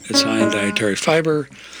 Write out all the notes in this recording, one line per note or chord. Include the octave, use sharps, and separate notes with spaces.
C#4
G#3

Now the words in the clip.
It's high in dietary fiber.